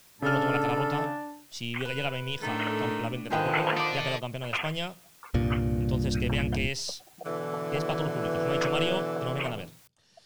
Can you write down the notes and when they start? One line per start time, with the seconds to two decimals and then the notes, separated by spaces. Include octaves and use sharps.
0.22 C#3 D4 A4 A5 F6
1.85 B4
2.42 A2 D#3 D4 A4
3.30 D3 D#3 F3 G#4 B4 C5 G5
3.77 A4 D5 D#5 D6
5.34 C2 G2 A#2
7.25 B2 D3 E3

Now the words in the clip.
Yo no tengo la cara rota. Si llega mi hija, la ven que tampoco. Ya ha quedado campeona de España. Entonces que vean que es, que es para todos los públicos. Como ha dicho Mario, que nos vengan a ver.